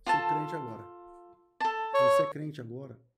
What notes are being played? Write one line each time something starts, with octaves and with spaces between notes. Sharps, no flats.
F4 A4 A5
A4 A5
C#5